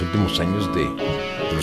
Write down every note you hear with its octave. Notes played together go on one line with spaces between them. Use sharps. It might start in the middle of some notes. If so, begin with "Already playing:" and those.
Already playing: E3
A3 C#4 E4
A3 C#4 E4
F#3 G#3 D#4 G#4 C#5
F#3
D#3 G#3 D#4 G#4 C#5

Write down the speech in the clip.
últimos años de, de los